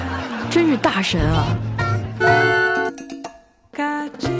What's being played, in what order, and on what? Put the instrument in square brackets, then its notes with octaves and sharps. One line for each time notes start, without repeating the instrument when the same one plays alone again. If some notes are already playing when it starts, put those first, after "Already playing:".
[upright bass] A2 D#3
[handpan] F#4 F5 [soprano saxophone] A4 [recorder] F#6